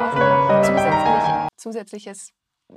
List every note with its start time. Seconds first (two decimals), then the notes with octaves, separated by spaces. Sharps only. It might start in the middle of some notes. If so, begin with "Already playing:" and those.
Already playing: A#3 B4
0.12 C#3 B4
0.21 C#5
0.31 A#3
0.49 G3 D#5
0.63 G3 E5
0.77 G5
0.86 D#3
0.92 A#5
1.05 A#3 G#5
1.23 D#3 G#5